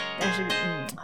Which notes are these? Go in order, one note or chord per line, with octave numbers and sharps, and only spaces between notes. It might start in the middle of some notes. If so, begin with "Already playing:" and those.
Already playing: C#3 F#3 G#3 A#4 C#5 D#5
A#2 G#4 C5
G#3 C5 D#5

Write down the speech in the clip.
但是嗯